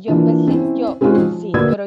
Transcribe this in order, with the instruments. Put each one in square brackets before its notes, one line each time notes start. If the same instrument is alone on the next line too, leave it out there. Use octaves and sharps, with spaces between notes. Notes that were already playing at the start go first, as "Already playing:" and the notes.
[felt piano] E3 A#3 D4 F4
C4 C#4 E4
G#3 C4 C#4 D#4 F4 F#4
F3
D2 A#3 B4 D5 E6 G#6